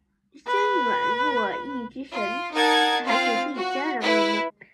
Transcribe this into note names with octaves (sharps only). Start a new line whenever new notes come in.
B4
F4
D#4 A#4 F#5 A5 G#6
C4 F4 F5
F#4
E4 B4